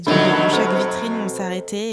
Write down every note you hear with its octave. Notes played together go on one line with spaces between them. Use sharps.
B2 D3 D#3 F#3 G3 A3 B5 F7
C4 A4 C5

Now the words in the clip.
donc devant chaque vitrine, on s'arrêtait